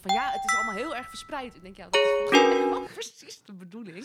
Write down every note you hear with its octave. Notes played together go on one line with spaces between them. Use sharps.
G5
E6 B6
G#4 C#5 A#5
C#4 D4 F#4 A#4 B4 G#5